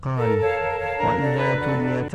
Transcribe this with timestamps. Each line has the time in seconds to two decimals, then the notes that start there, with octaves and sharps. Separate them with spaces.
0.18 A4 A#4
0.38 C#5 F5 A5
0.59 A#4
0.78 C#5 F5 A5
0.98 D4 A#4
1.19 F#4 A4 D5
1.38 D4 B4
1.59 F#4 A4 D5
1.79 D4